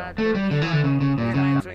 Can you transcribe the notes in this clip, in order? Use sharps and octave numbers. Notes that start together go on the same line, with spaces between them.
A3
G3
D3
E3
D3
C#3
C#3
A#2
C#3